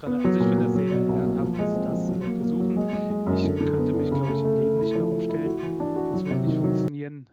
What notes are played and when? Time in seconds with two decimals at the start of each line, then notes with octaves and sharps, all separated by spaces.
0.06 B3
0.24 F#3
0.40 A#2
0.58 F#3
0.75 F#3
0.91 B2
1.09 C2
1.25 A#3
1.42 F3
1.59 G#3
1.75 C4
1.92 F3
2.09 F#3
2.26 A#3
2.42 A#3
2.60 F#3
2.76 G#3
2.93 G#3
3.10 G#3
3.26 F#2
3.44 D3
3.61 D3
3.78 B3
3.94 D3
4.11 C#3
4.28 A3
4.45 A3
4.61 A3
4.79 E4
4.95 F3
5.12 F3
5.30 E4
5.46 F#4
5.63 E3
5.80 D4
5.96 F#4
6.13 F#3
6.31 C3
6.47 D#3
6.64 F#3